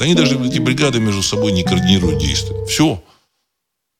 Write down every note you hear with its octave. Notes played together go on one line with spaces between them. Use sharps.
B3 C4 A4 C5 D#5
D#3 F3 D#4
C6 G#6 C#7
B4
C3 F#3 F#5 A6
C#2 G2 A4 A#4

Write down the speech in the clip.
Они даже, эти бригады между собой не координируют действия. Все